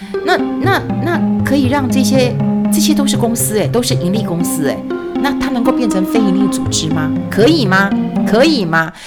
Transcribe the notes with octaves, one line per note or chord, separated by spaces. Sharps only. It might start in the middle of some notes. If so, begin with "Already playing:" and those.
Already playing: G3
G4
C4
A#2
G3
G#3
G#2
G#2
G#3
C#3
G#3
G#3
G#3
C3
C3
C3
C3
G3
C4
C4
F4
C4
C4
D#4
D#4
C4
C4
G#2
C4
F3
C#3
F3
A#3
G3
G3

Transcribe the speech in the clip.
那那那可以让这些这些都是公司诶，都是盈利公司诶。那它能够变成非盈利组织吗？可以吗？可以吗？